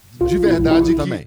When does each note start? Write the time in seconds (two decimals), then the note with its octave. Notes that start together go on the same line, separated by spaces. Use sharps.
0.21 A#1 F4
0.46 E4
0.58 A#1
0.71 E4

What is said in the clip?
De verdade bom, eu também.